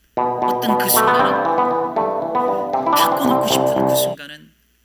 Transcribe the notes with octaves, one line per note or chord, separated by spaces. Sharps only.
B2
B2
B2
B2 A3
B3
G2 C4
E3
B3
E3
G2 A3
E3
B3
G2
C3 C4
E4
D4
E3
C4
C2
C4
C2
C2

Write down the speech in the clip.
어떤 그 순간은 바꿔놓고 싶은 그 순간은